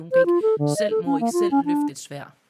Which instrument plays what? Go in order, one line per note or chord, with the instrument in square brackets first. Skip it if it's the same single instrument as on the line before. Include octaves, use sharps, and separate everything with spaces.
[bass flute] C5
F4
A4
D3
D#5
A4
C#4
A#3
F4
C#4
D4